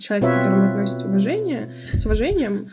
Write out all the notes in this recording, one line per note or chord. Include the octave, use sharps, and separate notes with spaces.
B2 C4 F4 B4 C#5 E5